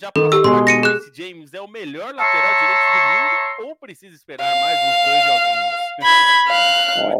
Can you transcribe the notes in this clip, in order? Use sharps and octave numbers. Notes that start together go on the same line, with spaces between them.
D#3 A4
G4 E6
B2 G#3 C6
A#6 C#7 D#7
G#4 F#6
C#5 E5 A5 A#5 C6 C#6
F5
B5 G#6
F5 F#6